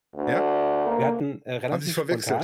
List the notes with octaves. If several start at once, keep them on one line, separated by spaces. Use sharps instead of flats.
D2
A#3